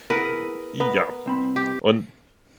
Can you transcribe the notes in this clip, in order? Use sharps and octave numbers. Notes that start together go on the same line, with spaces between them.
B3 E4 G#4 A#4 B4 F#5
B3 A#4
C2 C4 B5
G4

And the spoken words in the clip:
ja. Und